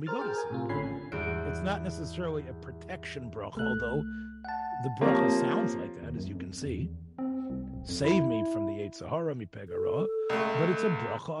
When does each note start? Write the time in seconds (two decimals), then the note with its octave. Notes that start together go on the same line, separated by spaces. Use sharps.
0.06 A#4 C5 F6 A6
0.19 G#4 G5
0.36 A#4 G#5
0.50 A2 C3 F4
0.69 A1 D3 C#4 G#5 B5 C7
1.12 E2 G#2 G3 F#4 D7
3.55 C2 A3 F#6
4.45 F#5 A5
5.01 F3 A#3 C4 G4 C#5
6.03 D#2
6.17 F#2
6.35 F2
6.62 E2
7.18 C4
7.50 C2
7.74 D1
7.89 F2
8.05 E4
9.68 A4
10.29 C#2 A3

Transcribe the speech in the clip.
we go to sleep. It's not necessarily a protection bracha, although the bracha sounds like that, as you can see. Save me from the eight Sahara, mi pegara, but it's a bracha